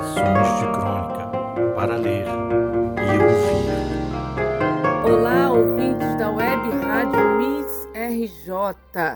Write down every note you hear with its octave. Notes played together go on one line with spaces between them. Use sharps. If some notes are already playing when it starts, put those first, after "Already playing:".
Already playing: D#3 C#5 D#5
G3 F5
D#5
A#3 C#5
D#5
A#3
C4
C4
C4
A#2
A#2
A#2
A#3
A#2
A#2
G3 G#4
G4
A#2 G#4
G3
D#3
D#3
A#3
C3 G#4
D#3 C5
A#3 C#5
A#2 D#5
F3
A#2
D#3
D#3
D#3
A#4
C4 C5
C#3
A#4
C4
C4 G#4 A#4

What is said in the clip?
Sons de Crônica para ler e ouvir. Olá, ouvintes da web rádio Miss RJ.